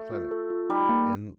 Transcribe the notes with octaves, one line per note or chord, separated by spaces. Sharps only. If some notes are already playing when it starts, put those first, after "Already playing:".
Already playing: A3
F4
A4
F4
G3 D#4
A#3